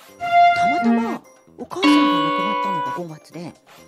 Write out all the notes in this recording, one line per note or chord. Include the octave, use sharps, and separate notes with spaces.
F5
A#3
D4 B4 C#5